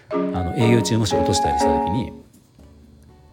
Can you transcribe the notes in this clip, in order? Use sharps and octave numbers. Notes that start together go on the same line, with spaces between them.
F#3 C#4 F4 G#4 D#5
F#5
F#3 C#4 F4 G#4 D#5 A#5
A#3 C#4 G#4 C#5 G#5
G#5
F#5
G#5
A#3 C#4 G#4 C#5 A#5